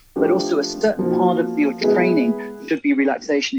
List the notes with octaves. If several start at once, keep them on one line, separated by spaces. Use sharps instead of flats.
F3 A3 D4 G4 B4
F3 A#3 D#4 F#4
G#3 B3 E4 G#4 B4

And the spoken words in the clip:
but also a certain part of your training should be relaxation.